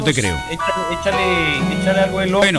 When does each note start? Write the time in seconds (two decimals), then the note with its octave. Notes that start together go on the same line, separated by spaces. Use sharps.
0.24 F#5 A#5
0.59 E5 B5 D6 F#6 G#6
1.12 F#4 G4 B4 C#6
1.58 E3 F#3 G#3 F#5